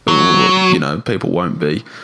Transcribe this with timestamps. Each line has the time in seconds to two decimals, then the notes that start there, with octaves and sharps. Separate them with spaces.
0.08 F#3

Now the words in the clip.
You know, people won't be